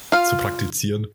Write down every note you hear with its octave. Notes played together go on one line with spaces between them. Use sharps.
F4 F5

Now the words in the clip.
zu praktizieren.